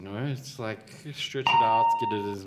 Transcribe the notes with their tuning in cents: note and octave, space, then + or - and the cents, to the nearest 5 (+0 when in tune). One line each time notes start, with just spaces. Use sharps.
A#5 -20